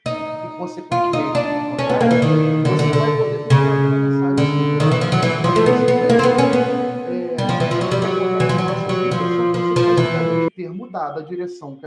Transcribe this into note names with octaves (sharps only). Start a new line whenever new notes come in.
D#4
F4
D#4
D4
C#4
B3
A#3
E3
D#3
D3
D3
D3
C#3
D3
D#3
E3
F3
F#3
E3
F3
A3
B3
B3
A#3
C4
B3
C#4
B3
G3
F3
E3
F3
F#3
G3
F#3
E3
F3
F#3
G3
F#3
F3
F3
F3
E3